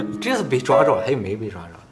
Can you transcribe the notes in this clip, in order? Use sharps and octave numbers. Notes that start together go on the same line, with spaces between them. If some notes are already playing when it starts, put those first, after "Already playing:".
Already playing: E3 G#3 D#4
C#5 E5